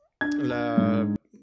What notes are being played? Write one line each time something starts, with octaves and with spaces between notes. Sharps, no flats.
D4 G#6
D4
G#2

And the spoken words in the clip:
la